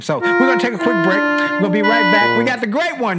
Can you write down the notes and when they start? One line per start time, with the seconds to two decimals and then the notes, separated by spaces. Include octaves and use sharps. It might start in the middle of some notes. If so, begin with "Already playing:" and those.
0.21 F4 A#4
0.79 E4 F4
1.12 D4
1.49 D4
1.83 B4
2.21 A#2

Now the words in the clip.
So we're going to take a quick break. We're going to be right back. We got the great one.